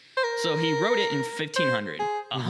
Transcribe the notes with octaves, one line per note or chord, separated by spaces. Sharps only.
C5
A#4
C5
G#4